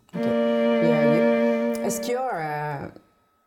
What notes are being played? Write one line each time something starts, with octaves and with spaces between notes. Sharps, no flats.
A#3 D5